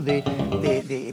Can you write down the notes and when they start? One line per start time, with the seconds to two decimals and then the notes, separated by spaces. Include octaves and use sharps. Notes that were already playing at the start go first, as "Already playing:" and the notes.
0.09 E5
0.26 C#3
0.40 C#2
0.52 G2
0.66 D#4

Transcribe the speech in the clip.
de, de, de